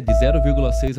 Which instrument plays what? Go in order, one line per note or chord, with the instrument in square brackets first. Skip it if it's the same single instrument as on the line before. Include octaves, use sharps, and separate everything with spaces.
[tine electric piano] A1 E5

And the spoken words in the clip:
de 0,6%